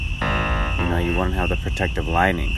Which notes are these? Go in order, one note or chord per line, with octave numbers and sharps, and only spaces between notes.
G#1
F2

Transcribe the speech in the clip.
you know, you wouldn't have the protective lining.